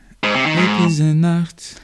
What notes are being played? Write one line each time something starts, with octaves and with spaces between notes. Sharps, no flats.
G#2
C3
D#3
G#2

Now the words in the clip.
It is a nacht.